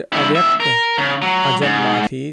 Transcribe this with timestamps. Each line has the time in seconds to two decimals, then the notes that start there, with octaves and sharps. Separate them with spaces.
0.13 G2 E4
0.35 D#2 E5
0.60 A#4
0.98 C#3
1.22 F#3
1.62 G#2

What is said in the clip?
અવ્યક્ત અજન્માથી